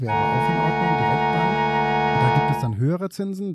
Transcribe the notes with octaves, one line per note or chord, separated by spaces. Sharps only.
C#2 D3 A3 F#5 G#5 A#5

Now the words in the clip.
wäre auch in Ordnung, Direktbank, da gibt es dann höhere Zinsen.